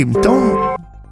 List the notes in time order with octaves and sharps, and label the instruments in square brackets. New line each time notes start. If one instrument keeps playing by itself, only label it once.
[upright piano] G3 [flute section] A4 C5 F#5 C6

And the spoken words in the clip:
Então,